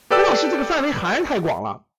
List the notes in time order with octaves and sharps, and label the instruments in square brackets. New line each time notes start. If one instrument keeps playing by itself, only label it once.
[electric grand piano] G4 A4 B4 D5 G5 E6